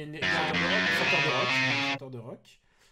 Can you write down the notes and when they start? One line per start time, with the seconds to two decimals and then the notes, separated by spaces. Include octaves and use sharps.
0.22 F#2
0.39 F2
0.54 F2
0.70 F#2
0.86 G2
0.97 C3
1.07 C#3
1.28 B2
1.49 C3
1.70 C#3